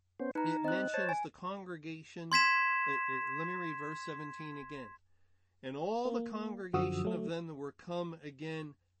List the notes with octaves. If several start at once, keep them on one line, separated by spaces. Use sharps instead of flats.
B3 C#4 C5
D#4 B4 A#5
C4 D#5 F#6
C5 C#5 A5
G#5
C6 G#6 B6 E7
A#3
F#2 D3 F3 F#4 D#6 E6
F#3 A3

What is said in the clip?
it mentions the congregation, it, uh, it, let me read verse 17 again. And all the congregation of them that were come again